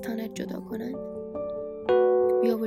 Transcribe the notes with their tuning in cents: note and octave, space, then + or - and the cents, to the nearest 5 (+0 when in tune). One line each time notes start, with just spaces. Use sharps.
F#4 +0 B4 +0